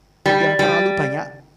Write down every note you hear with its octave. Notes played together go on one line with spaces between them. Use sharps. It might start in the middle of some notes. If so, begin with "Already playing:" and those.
G3
G3